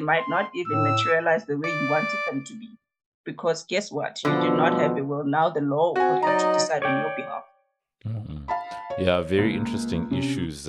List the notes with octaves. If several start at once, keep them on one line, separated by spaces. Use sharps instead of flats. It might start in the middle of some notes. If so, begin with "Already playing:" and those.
C6
A2 E6
D5
B2 D3 F3
C4 F#4 G#5
F#3 D#4 D5 D#5 A#5
C#5 D5 G5
F5 A5 B5
C#5
C#2 A#3
C3 C#4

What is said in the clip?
might not even materialize the way you wanted them to be. Because guess what? You did not have a will. Now the law would have to decide on your behalf. Mm-hmm. Yeah, very interesting issues